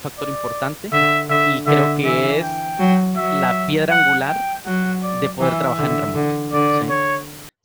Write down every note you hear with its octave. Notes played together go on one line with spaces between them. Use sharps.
D5
D3 E5
D3 E5
D3 E5
E3 E5
G5
F#3
F#3 E5
F#5
G5
F#3 F#5
D5
E3 E5
D3
D3
D3 D5
C#5